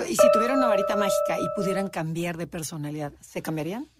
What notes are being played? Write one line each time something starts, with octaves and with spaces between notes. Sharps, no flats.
D5 D#5 E6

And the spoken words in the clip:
Pero, ¿y si tuvieran una varita mágica y pudieran cambiar de personalidad, ¿se cambiarían?